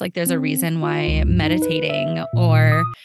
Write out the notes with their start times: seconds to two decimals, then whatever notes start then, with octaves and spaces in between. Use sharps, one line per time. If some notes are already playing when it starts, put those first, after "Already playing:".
0.26 C4
0.83 F4
1.08 C#2
1.28 G2
1.43 D#4
1.62 B4
1.90 E5
2.33 A#2
2.72 D#6